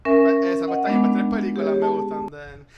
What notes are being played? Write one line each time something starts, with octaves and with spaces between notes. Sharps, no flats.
C#4 A#4 E5 G#5
D#5 F#5
G#3 B3 D4
G4 G#4 C#5
A5